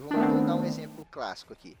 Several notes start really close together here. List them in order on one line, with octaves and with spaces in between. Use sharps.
D4 D#3 A3 B3 C4